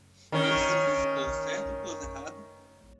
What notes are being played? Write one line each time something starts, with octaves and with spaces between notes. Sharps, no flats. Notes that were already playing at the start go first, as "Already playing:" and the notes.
D#3 C#4